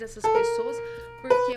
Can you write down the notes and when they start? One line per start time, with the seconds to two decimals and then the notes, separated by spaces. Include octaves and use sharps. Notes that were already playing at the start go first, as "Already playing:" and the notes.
0.24 A4
0.35 A#4
1.30 B4